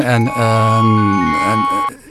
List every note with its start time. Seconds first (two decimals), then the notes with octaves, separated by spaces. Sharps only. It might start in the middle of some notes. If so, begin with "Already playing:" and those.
0.13 G#5 C#7
0.27 C#6 D#7
0.41 G#5 F7
0.56 C#6
0.69 C#6 D#7
0.83 C#6
0.98 F#6 D#7
1.12 G#5 C#7
1.21 A#6
1.26 C#6 C7
1.41 G#5
1.55 C#6
1.69 C#6